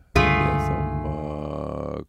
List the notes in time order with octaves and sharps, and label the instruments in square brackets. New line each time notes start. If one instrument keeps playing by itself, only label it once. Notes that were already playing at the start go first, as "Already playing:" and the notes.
[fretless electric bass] C#2 G2 D3 [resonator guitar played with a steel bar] A3 F4 G#4